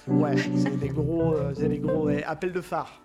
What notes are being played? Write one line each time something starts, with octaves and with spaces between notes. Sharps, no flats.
C3 F#3 B3 D4
G4
C3 F#3 B3 D4
D2 C3 E3
D2 C3 E3 B4
C5
C2 C3 F#3 B3 D4 A4
C5
C2 C3 F#3 B3 D4 B4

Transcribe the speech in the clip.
Ouais, c'est des gros, euh, c'est des gros ouais, appels de phare.